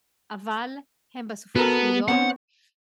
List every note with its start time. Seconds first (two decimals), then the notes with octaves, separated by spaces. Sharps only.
1.56 B3 F#4 A4 A#4
2.08 B3 C4 C#5 F#5